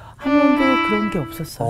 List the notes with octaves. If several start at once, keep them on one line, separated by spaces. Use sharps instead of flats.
D4
E4